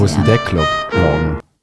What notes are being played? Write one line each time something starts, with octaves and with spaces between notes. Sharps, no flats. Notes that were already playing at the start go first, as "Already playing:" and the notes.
Already playing: D2 C3 A3
D5
D#5
C2 A#2 F3 G#3 A#4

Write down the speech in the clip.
Wo ist denn der Club morgen?